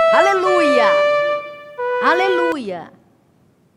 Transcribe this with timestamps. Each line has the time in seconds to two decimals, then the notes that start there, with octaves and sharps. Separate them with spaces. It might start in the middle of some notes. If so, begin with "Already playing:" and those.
Already playing: E5
0.47 D5
1.80 B4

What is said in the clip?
Aleluia! Aleluia!